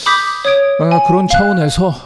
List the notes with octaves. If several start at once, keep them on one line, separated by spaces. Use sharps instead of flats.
B5 D6 D#6 G6 B6
C#5 D#6 G#6 D7
G#5
F5 F#6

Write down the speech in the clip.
아, 그런 차원에서